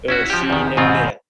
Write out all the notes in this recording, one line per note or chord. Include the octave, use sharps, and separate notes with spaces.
C#4 E4 F#4
F3 G4
E2 D#3
G#2 B2 D#3 C4 F4